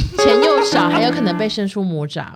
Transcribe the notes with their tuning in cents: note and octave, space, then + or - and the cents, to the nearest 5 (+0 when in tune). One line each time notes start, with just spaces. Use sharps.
G#4 -5 C#5 +0
E3 +30 D4 +5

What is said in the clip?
钱又少，还有可能被伸出魔爪。